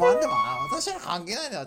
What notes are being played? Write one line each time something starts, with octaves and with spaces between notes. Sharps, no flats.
B4
D#5
C#6